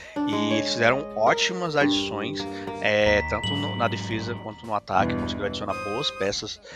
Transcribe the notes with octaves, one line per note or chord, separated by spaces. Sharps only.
D4
G#3
C#5
D#5
A#4
G2
A#3
A#3
D#2 A#5 B6
G#2 F#3 F#7
E2 G2 B2 E3
C5 D#6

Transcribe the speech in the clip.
E eles fizeram ótimas adições, é, tanto no, na defesa quanto no ataque. Conseguiram adicionar boas peças